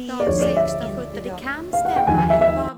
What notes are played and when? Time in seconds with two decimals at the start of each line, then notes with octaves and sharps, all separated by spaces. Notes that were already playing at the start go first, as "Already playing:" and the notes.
0.20 D5
0.27 D2 D3 F3 C#5
0.41 D5
0.57 E5
1.73 F5
1.85 F#5
1.96 G5
2.07 D#2 D3 F3 G#5
2.18 G#5
2.30 E5
2.41 E5